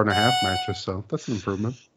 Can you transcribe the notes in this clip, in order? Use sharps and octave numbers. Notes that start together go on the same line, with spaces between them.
F#5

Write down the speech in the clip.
and a half matches so that's an improvement